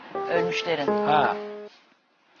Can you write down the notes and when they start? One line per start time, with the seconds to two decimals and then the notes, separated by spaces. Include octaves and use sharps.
0.15 G4
0.36 A4
0.88 G#3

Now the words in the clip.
Ölmüşlerin. Ha.